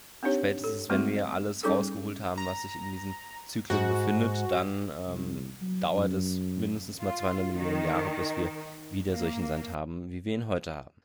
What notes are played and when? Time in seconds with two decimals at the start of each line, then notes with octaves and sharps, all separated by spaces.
0.23 C4 D4 D#4 G4 C#5
0.64 A4
0.90 G3 A3 C4 F#4 E5
1.16 D#5
1.63 G3 C#4 D#4 G#4 A4
2.38 A#5
3.70 G#2 F#4
5.08 C2
5.61 F#3
5.91 F#2
7.01 F4
7.57 D#3
9.10 A#3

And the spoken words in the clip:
spätestens wenn wir alles rausgeholt haben, was sich in diesen Zyklen befindet, dann ähm, dauert es mindestens mal 200 Millionen Jahre, bis wir wieder solchen Sand haben, wie wir ihn heute haben.